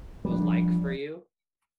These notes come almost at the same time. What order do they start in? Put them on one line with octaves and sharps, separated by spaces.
G3 F3 D4